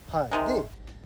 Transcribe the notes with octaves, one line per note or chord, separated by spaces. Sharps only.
C3 D#3 G#3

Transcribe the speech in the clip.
はい、で